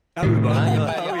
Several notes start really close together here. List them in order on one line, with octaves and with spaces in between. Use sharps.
D#3 A2 C3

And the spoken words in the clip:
Ah oui, bah. Hein, y a pas- ah a oui.